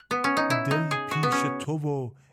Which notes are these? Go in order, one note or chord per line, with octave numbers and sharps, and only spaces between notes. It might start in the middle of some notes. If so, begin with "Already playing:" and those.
Already playing: A3
B3
C#4
D#4
E4
D#4
G#4
F#4
B3
C#4